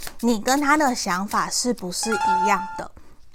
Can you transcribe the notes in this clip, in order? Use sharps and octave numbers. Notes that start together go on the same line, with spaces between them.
G#5
F6
A5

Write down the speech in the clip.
你跟他的想法是不是一样的。